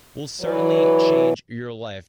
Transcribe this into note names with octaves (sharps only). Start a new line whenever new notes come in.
D3 E3 F#3 B4 D5